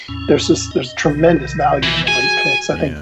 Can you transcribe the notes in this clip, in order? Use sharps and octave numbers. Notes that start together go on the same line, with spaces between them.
E2 A2 C#4
D#5
B1 C3 D#3
E3
F#4 G#4 G#5